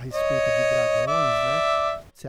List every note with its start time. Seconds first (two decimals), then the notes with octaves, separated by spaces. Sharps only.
0.14 C#5 D#5
1.07 D5 E5